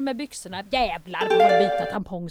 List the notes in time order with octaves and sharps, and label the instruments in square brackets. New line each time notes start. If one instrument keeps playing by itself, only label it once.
[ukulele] A4
G4
F5
D5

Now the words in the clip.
med byxorna. Jävlar får byta tampong